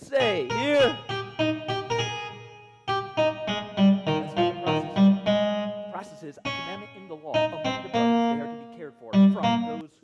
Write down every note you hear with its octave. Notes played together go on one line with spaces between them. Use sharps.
G#4
A#4
G#4
G4
D#4
G4
A#4
G#4
G4
D#4
G#3
G3
D#3
F3
D#3
G3
G#3
C#4
D#4
C4
A#3
G3
A#3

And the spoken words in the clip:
say, Here. That's not the process here. The process is a commandment in the law among the brothers, they are to be cared for from those